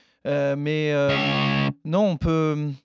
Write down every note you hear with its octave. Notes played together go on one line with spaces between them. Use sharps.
C#2 C#5